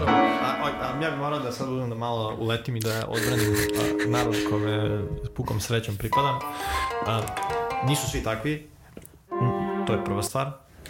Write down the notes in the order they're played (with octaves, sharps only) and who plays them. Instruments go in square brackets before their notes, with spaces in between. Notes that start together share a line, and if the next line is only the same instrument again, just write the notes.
[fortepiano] A3 A#3 C#4 D4 E4 F#5
[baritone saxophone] G#2 [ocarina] D#4
[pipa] B5
D3
G4
C6
A#3
G#4
F#4
G3
A#3
C4
A3
[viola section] G3 [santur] F4